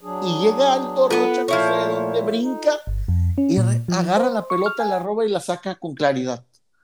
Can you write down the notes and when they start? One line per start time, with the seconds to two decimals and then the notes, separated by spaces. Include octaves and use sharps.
0.01 F#3 D4 G#4
1.10 B3 F4 A4 B4
1.48 A#2 F3 E4 C#5
2.42 D#4
2.87 G1
3.08 F2
3.38 C#4
3.57 A#2
3.88 F3
4.17 C5
4.50 C#6
4.66 F6
4.80 G#5